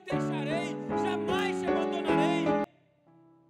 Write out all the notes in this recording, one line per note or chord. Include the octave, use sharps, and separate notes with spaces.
D3 A3 D4 F#4 C#5
G#3 B3 D4
G#2 G#3 C#4 E4 G#4
F#3 C#4 F#4
G#3 D4 F#4 C#5
E3 G#3 C#4 E4 G#4
G#3 D4 G#4 D5